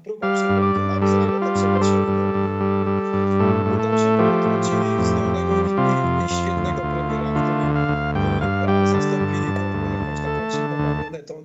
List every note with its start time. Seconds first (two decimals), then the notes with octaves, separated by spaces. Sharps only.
0.22 G3 F5
0.49 G2
0.62 D5
0.76 G2
1.02 G3 A4
1.28 G3
1.42 F4
1.55 G2
1.75 C5
1.81 G3 A4
2.08 G2
2.34 G2
2.60 G3
2.87 G3
3.13 G2
3.40 A2 A4
3.66 A2
3.79 A4
3.93 A3
4.19 F3 G4
4.45 A2
4.72 A2
4.98 F2
5.25 F2
5.51 G3
5.77 C3 F4
6.04 F2
6.30 F2
6.57 D2
6.83 D2
7.10 A3
7.35 D3 F4
7.62 D2
7.75 F5
7.88 D2
8.15 G2 G5
8.41 G2 F5
8.68 G3 G5
8.94 D3 A5
9.20 G2
9.47 G2
9.74 D2
10.00 D2
10.26 A3
10.53 D3
10.79 D2